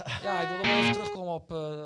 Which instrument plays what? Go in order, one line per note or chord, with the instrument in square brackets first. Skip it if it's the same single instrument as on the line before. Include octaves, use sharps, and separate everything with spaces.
[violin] F#4
[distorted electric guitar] A#2 [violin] G#4